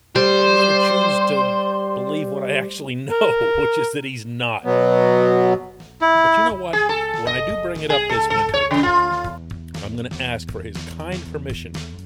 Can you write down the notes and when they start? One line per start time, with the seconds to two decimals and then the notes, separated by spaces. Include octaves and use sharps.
0.16 G3 C5
3.10 A#4
4.65 B2 F#3 B3
6.01 E4
6.73 G#4
6.89 A4
7.27 D#5
7.90 G#4
8.09 A4
8.30 A4
8.54 C#5
8.71 C#3
8.83 F4